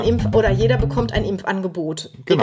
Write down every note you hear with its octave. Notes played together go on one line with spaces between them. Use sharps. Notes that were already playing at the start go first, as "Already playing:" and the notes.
F#2
G#2
A2
B2
C3
C#3
A2
G#2